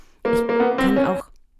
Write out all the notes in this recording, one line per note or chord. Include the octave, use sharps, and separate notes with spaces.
A#3
A#3
B3
C4
C#4